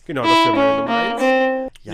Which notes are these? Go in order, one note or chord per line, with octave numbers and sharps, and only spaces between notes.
E4
C#4
A#3
C4